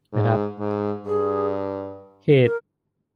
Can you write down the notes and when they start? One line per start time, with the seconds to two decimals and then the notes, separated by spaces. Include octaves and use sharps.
0.12 G#2
0.59 G#2
1.06 G2 G#4
2.44 A#4